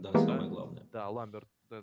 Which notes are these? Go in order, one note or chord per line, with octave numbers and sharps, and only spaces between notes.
E3 G3 G#3 A#3 B3